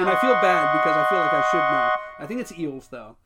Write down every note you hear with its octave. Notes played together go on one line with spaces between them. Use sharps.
D#5 F#5 C6 C#6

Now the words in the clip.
And I feel bad because I feel like I should know. I think it's Eels though.